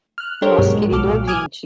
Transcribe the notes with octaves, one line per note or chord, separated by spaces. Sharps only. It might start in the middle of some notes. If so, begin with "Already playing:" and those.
F6 F#6
D4 G4 A4 A#4 C5 C#5
G#2 B2 F#3 G#3
B1 B2 A4 D6 F6
A#2 F#3
G#5 D6 D#6 F6 G#6